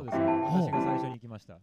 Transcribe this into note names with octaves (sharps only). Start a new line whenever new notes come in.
G5
G2 E3 C4 E4 G4 E5
A5
G5
E3 G3 C4 A5
G5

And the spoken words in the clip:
そうですね。私が最初に行きました。